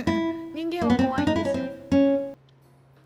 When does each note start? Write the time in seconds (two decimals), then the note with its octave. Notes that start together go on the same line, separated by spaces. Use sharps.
0.07 E4
0.81 A#3
0.90 B3
0.99 C4
1.18 D4
1.27 D#4
1.36 E4
1.45 C#4
1.54 C4
1.92 C#4